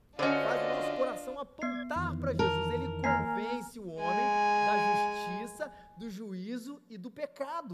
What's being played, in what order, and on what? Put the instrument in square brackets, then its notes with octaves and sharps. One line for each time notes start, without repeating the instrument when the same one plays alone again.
[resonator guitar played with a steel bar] D3 C#4 [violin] D4 F4 [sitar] F#4 C5 D5 [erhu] D#5
[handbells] B3 C7 [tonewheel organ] D5 G#6
[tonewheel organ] F2 D#3 E3
[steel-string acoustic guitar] A#4 [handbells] A5
[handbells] A#3 C7 [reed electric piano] G#5 A#5 F6
[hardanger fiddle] G#3 G#5